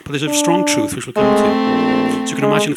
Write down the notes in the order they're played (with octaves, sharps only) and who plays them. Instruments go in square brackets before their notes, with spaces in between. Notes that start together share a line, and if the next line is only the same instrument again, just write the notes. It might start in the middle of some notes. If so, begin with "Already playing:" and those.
[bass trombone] D4
[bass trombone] G#3 [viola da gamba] A3 C4
[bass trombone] A#1
G#3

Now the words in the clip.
But there's a strong truth which we'll come to. So you can imagine